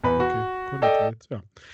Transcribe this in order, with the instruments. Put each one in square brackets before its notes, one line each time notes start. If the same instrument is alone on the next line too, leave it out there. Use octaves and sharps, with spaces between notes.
[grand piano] E2 B4
F#4
A4 D5 D#5 G5